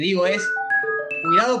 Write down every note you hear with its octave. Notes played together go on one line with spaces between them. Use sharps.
A4
F#6
G5
G#6
A4
D5
E7
E6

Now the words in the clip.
digo es, cuidado